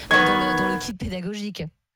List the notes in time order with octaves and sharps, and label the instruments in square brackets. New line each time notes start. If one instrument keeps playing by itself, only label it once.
[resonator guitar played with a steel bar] D#3 B3 [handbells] B4 C#6 [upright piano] G#6